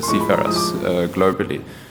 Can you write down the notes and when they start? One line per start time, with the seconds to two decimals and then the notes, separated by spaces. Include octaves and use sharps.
0.03 C6
0.07 A2 F3 G#3 C#6
0.20 B5
0.33 A#5
0.47 A2 F3 G#3 D#6
0.56 D6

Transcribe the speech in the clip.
seafarers uh, globally,